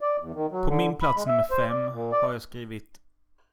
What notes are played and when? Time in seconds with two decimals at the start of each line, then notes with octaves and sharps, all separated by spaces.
0.01 D5
0.20 E2
0.34 D#3
0.51 F#3
0.68 D3
1.02 B5
1.16 G#3
1.28 E5
1.51 C5
1.69 D5
1.92 A#2
2.12 D5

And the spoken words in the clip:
På min plats nummer fem har jag skrivit